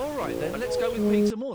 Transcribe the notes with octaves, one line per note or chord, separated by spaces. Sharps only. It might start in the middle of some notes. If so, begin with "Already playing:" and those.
A#1
B4
G#3